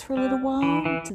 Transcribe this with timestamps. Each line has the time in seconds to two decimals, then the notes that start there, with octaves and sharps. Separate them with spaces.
0.17 G3
0.62 E3
0.85 E3